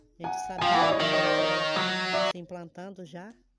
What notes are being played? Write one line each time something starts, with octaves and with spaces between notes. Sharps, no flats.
F#5 G#5
G#5
F3 F5 G5
F#5 G#5
E3
D5 E5
C#5 D#5
D#3 E5
C#5 D#5
C5 D5
C#5 D#5
F#3
D5 E5